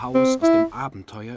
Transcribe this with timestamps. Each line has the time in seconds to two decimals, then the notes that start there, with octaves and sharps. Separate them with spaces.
0.15 C4
0.43 E4